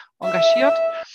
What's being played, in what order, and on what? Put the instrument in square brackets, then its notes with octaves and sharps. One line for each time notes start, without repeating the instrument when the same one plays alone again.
[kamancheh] E5
E5